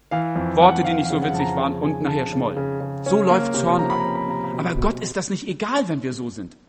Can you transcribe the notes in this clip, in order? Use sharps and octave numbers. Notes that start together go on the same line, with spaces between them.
E3 F5
F2
F2 F#5
E3 F5
F5
C#3
F#5
F2 A5
A#5
C#3 A5
C#3 G#5
C#3 A5
C#3
C#3
C#3
C#4
A#3
C3
F3 A#5
B5
A#5
C#4
B5
C3 A#5
B5
B2
B2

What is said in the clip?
Worte, die nicht so witzig waren und nachher Schmoll. So läuft Zorn ab. Aber Gott ist das nicht egal, wenn wir so sind.